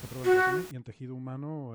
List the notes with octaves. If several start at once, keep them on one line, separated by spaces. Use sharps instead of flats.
F#4